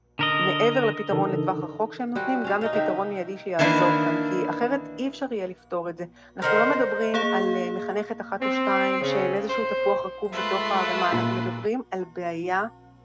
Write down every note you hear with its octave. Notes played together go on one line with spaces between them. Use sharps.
D3 A#4 D#5
C#3 E3 D4 D#4 A4 A#4
G3 C4 C#4 F#4
C#4 F5
D#4 D#5 F5
C3 D#3 G4 E5
D#3 E3 A#3 D4 E4 B4
D3 D#3 A#4 C5
A#3 G#4 F5
C4
C#3
C5
G#3 A3 F4 B4 E5 C6
A#2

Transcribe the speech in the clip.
מעבר לפתרון לטווח רחוק שהם נותנים, גם לפתרון מיידי שיעזור כאן, כי אחרת אי אפשר יהיה לפתור את זה. אנחנו לא מדברים על אה, מחנכת אחת או שתיים שהם איזשהו תפוח רקוב בתוך הערימה, אנחנו מדברים על בעיה